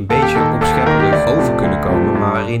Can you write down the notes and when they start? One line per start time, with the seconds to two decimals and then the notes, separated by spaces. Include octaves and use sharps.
0.09 D#2 A4
0.22 G4
0.35 D#3 A#3 A4
0.61 D#2 A4
0.74 A4
0.86 D#3 A#3 A#4
1.00 G4
1.13 D2 D5
1.38 C3 F3 A3
1.64 D2
1.89 C3 F3 A3
2.15 G2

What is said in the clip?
een beetje opschepperig over kunnen komen, maar waarin